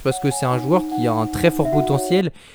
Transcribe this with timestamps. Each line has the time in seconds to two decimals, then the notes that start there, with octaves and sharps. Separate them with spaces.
0.11 C#5 F#5
0.31 C#5 G#5
0.52 D#4
0.72 D#4
0.92 D#4 F#5
1.12 D#4
1.32 D#4
1.52 D#4
1.65 E5
1.72 F#4 F#5
1.93 C#5